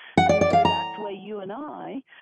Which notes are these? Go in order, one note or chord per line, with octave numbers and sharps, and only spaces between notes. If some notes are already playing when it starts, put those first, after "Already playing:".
F#5
D5
D5
F5
A#5